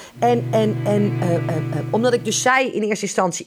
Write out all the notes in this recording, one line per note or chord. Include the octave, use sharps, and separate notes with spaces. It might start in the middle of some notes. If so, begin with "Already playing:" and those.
B2 D3 E4